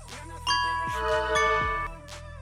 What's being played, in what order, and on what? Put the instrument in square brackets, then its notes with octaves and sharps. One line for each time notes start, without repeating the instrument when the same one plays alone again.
[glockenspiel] B5 C#6 G#6
[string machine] A4 D#5 F#6
[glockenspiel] D6 A6 C#7